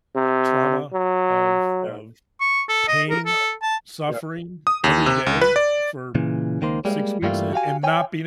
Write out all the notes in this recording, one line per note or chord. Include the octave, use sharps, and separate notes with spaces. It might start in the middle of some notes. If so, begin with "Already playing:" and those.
C3
F#3
C#6
A4
D#5
A#4
A4
A5
D#6
D#2
C3
C#2
B4
D5
A#2 C#3 E3
C#2 D#3 A#3 C5
G3 G#3 A#3
G2 E3 G3 A3 A#3 F4
F#4 G4 F5 G#5
C#5 G5 G#5